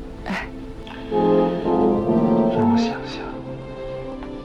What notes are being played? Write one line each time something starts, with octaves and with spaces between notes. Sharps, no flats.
F3 A3 C4 D#4 G#4
F2 G#2 F#3 G#3 F4 A4
F#2 A2 D#3 F3 A3 A#3
A#3 A4